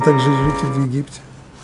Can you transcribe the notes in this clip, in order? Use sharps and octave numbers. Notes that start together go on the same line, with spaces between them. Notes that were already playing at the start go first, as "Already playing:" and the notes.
Already playing: C#3 E3 G3 A#5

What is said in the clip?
также жить в Египте.